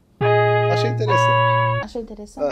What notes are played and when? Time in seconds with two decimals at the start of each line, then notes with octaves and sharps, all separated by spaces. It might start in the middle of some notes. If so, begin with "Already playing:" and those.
0.21 A#2 G#4 D#5
1.08 C#5 B5